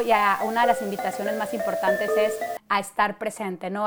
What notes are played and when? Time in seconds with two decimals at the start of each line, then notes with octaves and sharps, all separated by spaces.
0.11 G5
0.41 F5
0.63 C5
0.99 F#5
1.13 F#5
1.26 D5
1.59 E5
1.87 D#5
2.08 A4
2.41 F5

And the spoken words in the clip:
Y una de las invitaciones más importantes es a estar presente, ¿no?